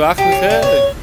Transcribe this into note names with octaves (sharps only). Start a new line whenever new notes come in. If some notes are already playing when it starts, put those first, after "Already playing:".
G4
C#5
D5
C#5